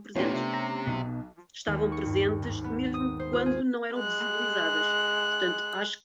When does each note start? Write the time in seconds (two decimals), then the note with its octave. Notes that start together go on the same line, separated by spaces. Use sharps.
0.16 E2 A#2 A3 B3 C#4 D4 F4 G4
0.34 C3
0.54 A#5
0.87 B1 B2
1.67 D#2
1.92 C#6
2.06 G2
2.42 G#1
2.64 B3
2.94 D#6
3.20 C5
3.33 F4
3.46 G#4
3.94 G#3 F#6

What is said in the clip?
presentes. Estavam presentes mesmo quando não eram visibilizadas. Portanto, acho